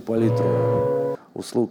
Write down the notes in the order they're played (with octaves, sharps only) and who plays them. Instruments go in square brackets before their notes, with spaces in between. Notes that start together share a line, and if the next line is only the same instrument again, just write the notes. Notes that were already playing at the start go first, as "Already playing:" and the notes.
[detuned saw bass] A#2 [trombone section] C#3 B4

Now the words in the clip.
палитру услуг,